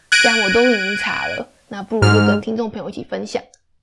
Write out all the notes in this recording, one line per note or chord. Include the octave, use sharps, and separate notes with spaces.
F#6 G#6 A#6 D7 D#7
G#2 F6